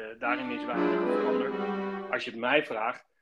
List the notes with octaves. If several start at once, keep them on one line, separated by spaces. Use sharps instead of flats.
D4
F3 F#3 G#3 D4 E4
G3 G#3 C4 G#4 B4
G3 F#4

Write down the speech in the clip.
daarin is weinig veranderd. Als je het mij vraagt,